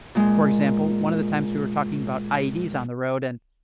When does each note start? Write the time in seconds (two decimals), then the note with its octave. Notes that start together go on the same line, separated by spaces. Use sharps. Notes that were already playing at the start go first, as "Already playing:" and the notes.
0.15 A#2 G#3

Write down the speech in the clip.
for example, one of the times we were talking about IEDs on the road and